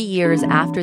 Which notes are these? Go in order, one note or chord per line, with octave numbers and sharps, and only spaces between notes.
D4
G#3
C4
E3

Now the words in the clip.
years after